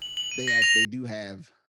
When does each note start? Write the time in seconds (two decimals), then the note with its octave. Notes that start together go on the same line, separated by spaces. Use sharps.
0.02 F#7
0.17 F#7
0.31 D#7
0.48 A#6
0.62 F7